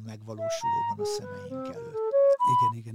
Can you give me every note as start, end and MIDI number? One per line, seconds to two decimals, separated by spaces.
0.38 0.55 76
0.61 0.89 82
0.97 1.20 68
1.20 1.44 71
1.48 1.69 60
1.74 1.92 70
1.92 2.08 69
2.11 2.32 73
2.38 2.66 83